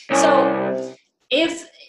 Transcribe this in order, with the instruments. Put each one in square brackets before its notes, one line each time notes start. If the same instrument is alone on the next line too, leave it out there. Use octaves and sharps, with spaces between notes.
[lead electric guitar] C2 [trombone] C#4
[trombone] C3